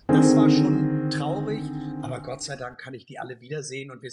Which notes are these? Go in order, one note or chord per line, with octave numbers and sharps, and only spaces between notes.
D3 D#3 C4 G#4 A#4